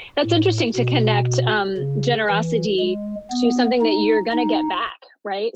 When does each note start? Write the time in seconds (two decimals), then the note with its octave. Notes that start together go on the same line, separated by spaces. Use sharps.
0.25 A2
0.76 B2
1.78 C#3
2.29 E3
2.79 G#3
3.30 B3
3.81 D#4
4.33 D#4